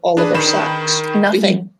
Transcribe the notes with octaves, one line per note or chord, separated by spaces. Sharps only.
D4 G#4 B4
D#3 B5 E7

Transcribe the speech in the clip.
Oliver Sacks. nothing.